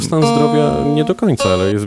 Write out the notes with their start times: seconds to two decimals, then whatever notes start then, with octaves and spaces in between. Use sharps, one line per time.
0.22 A#3
1.40 C#4